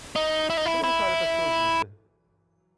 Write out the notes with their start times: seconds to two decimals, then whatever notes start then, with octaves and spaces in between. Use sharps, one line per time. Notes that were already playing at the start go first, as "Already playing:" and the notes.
0.16 D#4
0.50 E4
0.57 D#4
0.66 E4
0.84 E4